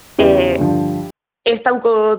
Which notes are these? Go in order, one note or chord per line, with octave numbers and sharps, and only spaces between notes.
E2 C#3 E3 E4 G4
G2 D3 F3